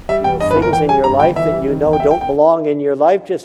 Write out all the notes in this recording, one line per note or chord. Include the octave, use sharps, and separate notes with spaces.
G3 E5
E2 G5
G2 D#5
B4
G1
A#4
E3 G5
G3 G#5
G2 A#5
G1 G5
E3 E5
G3
D#3
E2
G5
G3 E5
G5
G5